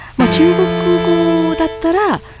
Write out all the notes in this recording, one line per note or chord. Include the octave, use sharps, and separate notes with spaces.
F3 E4 A4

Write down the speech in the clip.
まあ、中国語だったら、